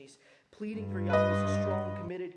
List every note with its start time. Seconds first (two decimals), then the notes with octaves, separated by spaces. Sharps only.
0.77 G2
1.10 B4 D#5